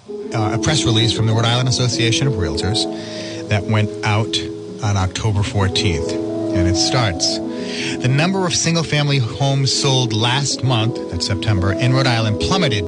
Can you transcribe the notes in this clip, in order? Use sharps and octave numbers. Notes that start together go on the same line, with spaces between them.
A3 G#4
A3 G#4
E4
A3 F#4
D#3 E4
F#3 F#4
E4
D#3 F#4
F#3
F#3 A4
C#3 C#5
B3
B3
F#3
E3 C#5
C#4 B4
A3 A4
E3 G#4
C#4 G#4
F#5
E3 E5
A3 D#5
D#5
A2
D#5
F#3 C#5
A2 B4
A2 G#4
A4
A3
A2 G#4
A2
E3
A2 G#4
A2
E3
F#3
C#4
C#4
C#4
B2
C#4
B3 F#4
A2 G#4
A4
A2 B4
A2 D#5
A2
E5
A2 D#5
E3 D#5
E3 D#5
F#5
E3 E5
C#4 F#5
C#4
E5
A3
B3 D#5
F#3 G#4
F#4
B3 E4
C#3 F#4
F#3
C#3
A2
A2
G#3
G#4
G#3 A4
G#3
G#3
C#4 B4
D#3 A4
D#3 G#4
A3 E4
C#4 F#4
G#4
D#3 F#4
G#3
G#3
C#4
E3 F#4
G#3
B4
G#3
B3
A2
A2
A2 C#5
E3 E5
C#5
E3 D#5
B3 D#5
B3 C#5
B4
D#3 G#4
F#3 G#4
F#3